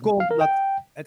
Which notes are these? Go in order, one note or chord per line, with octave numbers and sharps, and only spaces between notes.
F5
A#4
G5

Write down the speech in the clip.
komt omdat het